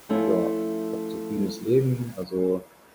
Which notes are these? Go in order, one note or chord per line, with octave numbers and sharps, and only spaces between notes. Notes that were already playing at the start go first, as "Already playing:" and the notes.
F3 A3 C#4 E4 F4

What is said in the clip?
ja, doch zufriedenes Leben. Also